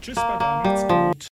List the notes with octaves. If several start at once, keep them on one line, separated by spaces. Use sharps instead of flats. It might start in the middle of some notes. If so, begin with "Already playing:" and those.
A#3
A#3
G3
F3